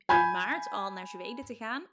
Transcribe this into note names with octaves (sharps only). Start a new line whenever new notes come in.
G#5 B5 G6 G#6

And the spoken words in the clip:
in maart al naar Zweden te gaan,